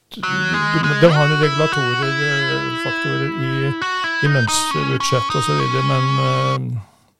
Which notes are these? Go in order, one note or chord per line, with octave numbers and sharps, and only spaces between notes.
F#3
G#3
G#3
F#4
E4
F#4
E4
F#4
E4
D#4
D#4
C#4
C#4
D#4
C#4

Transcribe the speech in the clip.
du- du- de har noen regulatorer, eh, faktorer i, i lønnsbudsjett osv., men eh,